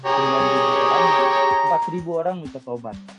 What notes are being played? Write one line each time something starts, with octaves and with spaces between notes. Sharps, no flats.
G4 G#4 C#5 A#5